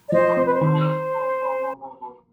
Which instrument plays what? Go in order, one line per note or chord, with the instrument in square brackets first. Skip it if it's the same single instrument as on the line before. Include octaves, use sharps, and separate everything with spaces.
[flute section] D5
[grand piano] F3 [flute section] C5 D#5
[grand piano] C4 [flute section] C5
[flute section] B4
C5
[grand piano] D#3